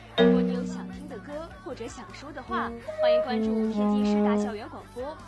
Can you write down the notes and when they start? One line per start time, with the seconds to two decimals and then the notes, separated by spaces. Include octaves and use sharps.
0.18 F#3 B3 A#4 E5
2.50 A#3
2.88 D#5
3.30 A3
3.73 G#3